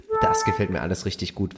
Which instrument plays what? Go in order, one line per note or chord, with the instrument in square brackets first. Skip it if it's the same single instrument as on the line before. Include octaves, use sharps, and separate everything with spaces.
[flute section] A4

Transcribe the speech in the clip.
Das gefällt mir alles richtig gut.